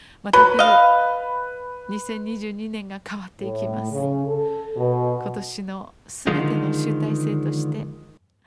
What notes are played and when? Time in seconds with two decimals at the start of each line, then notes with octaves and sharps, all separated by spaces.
0.33 F#3 B4 B5
0.59 D#5 F5
3.41 A2
3.91 C#3
4.27 A4
4.76 B2
6.27 D3 D#3 F3 G#3 D#4